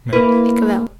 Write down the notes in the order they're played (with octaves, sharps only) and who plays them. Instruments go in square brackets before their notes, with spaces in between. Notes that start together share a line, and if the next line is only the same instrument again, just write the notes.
[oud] A#3 E4 B4